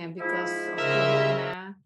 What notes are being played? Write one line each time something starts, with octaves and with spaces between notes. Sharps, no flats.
G#2 F3 E4
C#3 A#4 C5 D#5 E5